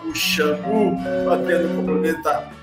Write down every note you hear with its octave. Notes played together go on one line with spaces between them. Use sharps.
F#3
C4 F5
F#4 C#5
F#3 C5
F#3 A#4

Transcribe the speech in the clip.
o Chamu. O Adriano complementa